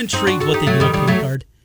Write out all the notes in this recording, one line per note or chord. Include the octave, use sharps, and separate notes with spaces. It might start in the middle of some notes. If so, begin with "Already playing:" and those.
C4 D#4
D4 F#4
F#4 A4
D#4 G4
F#3 A3
D#3 G3
D#3 G3
F#3 A3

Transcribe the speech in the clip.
intrigued what they do at point guard.